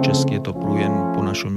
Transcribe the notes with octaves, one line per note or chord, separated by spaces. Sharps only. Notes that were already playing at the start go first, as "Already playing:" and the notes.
Already playing: C#3 F3 A3 C4
F3 A3 C#4 F4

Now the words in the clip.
česky je to prújem, po našom